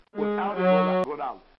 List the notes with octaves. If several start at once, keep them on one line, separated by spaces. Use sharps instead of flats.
G#3
F#3